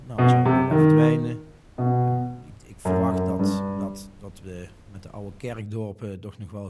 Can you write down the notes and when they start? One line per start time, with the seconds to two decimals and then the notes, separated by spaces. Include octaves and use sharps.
0.18 B2
0.45 C3
0.71 D#3
1.78 B2
2.85 F#2
3.11 F#2
3.39 G2